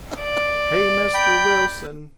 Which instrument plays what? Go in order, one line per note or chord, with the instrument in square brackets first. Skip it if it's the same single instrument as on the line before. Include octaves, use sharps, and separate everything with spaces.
[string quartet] D5
[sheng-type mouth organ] G5 B5 G6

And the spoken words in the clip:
hey, Mister Wilson.